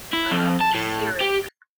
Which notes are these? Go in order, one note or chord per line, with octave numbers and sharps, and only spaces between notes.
E4
F2
A5
A2
G4